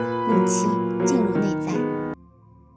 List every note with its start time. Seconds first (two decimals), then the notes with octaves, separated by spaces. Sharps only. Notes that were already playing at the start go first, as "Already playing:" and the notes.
Already playing: A#2 B4 B5
0.29 F#3 A#3
0.65 A#2
1.00 F#3 A#3
1.35 D#3
1.71 G#3 B3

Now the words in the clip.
定期进入内在，